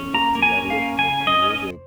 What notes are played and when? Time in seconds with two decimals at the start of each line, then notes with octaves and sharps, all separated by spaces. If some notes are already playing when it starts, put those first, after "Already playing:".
Already playing: C#4
0.14 A#3 A#5
0.35 A#3
0.42 G#5
0.57 C#4
0.70 F5
0.78 A#3
0.99 C#3 G#5
1.20 C#4
1.27 D#5
1.42 C#4
1.51 D#5